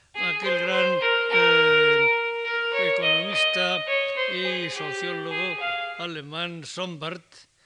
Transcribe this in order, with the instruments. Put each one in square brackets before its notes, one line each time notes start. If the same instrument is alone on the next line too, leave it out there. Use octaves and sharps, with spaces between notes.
[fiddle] G#4
C5
C5
A#4
A#4
A#4
C#5
D#5
D#5
C#5
C5
G#4
G4
G#4
F5